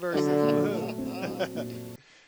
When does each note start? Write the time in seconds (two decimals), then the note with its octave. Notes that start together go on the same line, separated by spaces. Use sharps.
0.14 D3 F#3
0.42 A#2
0.71 A3
0.98 C4
1.27 F#3
1.55 A#2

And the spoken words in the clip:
verses. Woohoo.